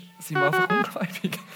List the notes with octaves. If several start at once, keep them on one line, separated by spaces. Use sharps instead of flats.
F#4
F#4
G#4